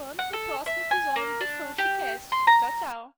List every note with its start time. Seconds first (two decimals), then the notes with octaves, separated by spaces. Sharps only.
0.19 F#5
0.33 A4
0.66 E5
0.91 G#5
1.16 A#3
1.41 D4
1.78 G4
2.32 C6
2.47 A#5